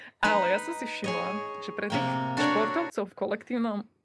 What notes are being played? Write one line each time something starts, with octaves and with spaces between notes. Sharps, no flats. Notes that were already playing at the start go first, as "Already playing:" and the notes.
D#4 B4 A#5
G#4 C#5 D#5
C3 A#3 G5
D4 F#4 A4 A#4 C#5 D5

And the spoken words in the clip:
Ale ja som si všimla, že pre tých športovcov v kolektívnom